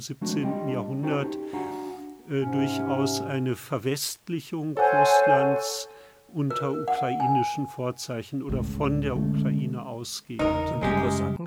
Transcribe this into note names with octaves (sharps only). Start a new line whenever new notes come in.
F3 G#3 A3 C4 D4 F#4
G3 F4 D#5 G5
D4
C#4 D#4 F#4 A4 C5 G5
D#4 G4
D4 F#4 F5 F#5 G#5 A#5
G#2 C3 C#4
A4 C5 C#5 F#5 G#5
A#4
F#5
G#5
C#2 A2 C#3
D3 G#3 A3 C#4
E2 C#3 D#4 A#4
F#2 C#3 G3 G#3 G4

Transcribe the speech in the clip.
17. Jahrhundert äh, durchaus eine Verwestlichung Russlands, unter ukrainischen Vorzeichen oder von der Ukraine ausgehend. Und die Kosaken